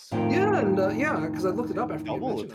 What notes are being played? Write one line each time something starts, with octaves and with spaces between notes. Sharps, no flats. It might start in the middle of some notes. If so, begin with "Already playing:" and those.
F2 A2 D#3 F4 G5